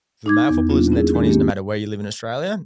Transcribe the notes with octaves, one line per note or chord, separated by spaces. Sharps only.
D#4 D6 G#6
E2 B3
F#3 A#3 C#4 D4 F4
C#4 E4 G#4
D#3 G#3 A#3 C#4 D4
A#3 C4 C#4 G4